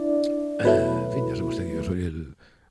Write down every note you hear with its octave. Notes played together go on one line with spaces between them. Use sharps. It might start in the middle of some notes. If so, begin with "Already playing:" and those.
Already playing: D4 E4 D5
B2 F#3 A3 E4 B4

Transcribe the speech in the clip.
eh, en fin, ya sabe usted que yo soy el,